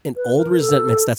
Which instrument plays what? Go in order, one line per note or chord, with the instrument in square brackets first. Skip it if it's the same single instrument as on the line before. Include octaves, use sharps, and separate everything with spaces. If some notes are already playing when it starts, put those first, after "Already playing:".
[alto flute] B4
A#4
A4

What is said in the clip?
and old resentments that